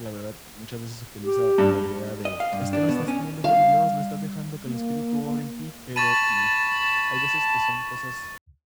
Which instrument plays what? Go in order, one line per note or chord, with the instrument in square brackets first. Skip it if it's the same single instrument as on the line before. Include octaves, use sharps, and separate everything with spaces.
[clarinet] G4
[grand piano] G2
[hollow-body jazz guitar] D#5
F5
G2
D4
B2
C#4
[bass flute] G3 [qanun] F5
[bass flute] A#3
[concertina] A5 B5 [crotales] C#6 A6 D#7